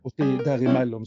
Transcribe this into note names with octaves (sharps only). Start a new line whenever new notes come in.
G3 G#4
A#4
F#3 G3 C#4 E4